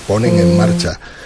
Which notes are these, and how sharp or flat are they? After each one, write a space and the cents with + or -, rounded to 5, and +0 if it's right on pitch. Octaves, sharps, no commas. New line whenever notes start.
F3 -20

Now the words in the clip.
ponen en marcha